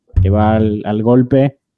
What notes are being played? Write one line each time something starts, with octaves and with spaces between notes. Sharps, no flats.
F#2